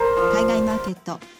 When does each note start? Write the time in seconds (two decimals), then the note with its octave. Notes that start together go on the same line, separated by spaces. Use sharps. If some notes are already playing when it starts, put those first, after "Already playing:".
Already playing: A#4 C5 D5
0.17 F3